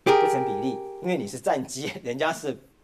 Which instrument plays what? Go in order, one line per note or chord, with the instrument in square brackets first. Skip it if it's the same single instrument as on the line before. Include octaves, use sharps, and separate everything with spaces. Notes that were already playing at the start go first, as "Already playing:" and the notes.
[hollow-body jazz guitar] G4 G#4 A#4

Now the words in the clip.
不成比例，因为你是战机，人家是